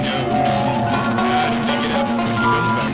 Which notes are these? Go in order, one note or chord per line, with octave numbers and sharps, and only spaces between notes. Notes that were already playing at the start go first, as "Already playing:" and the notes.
Already playing: D5 F#5
F#5
F5
D5
C#5 F5
G#5
A5
F5 G#5
F#6
F4 C#6 F6
F#4
F4
D4
C#4
F4
F6
B5 D6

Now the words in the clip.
knows, gotta make it out before she comes back